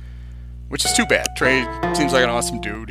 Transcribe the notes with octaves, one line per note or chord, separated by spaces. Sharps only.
F#5
E4 A4
F3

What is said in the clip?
which is too bad. Trey seems like an awesome dude.